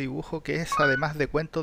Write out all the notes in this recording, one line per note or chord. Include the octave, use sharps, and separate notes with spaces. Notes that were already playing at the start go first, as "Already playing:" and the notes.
C#6
D#6
F#6